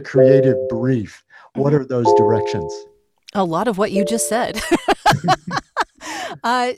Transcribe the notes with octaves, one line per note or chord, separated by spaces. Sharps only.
G4 C5 E5
F4 G#4 C5 F5 A5
F4 A4 D5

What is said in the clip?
creative brief, what Mhm. are those directions? A lot of what you just said. uh,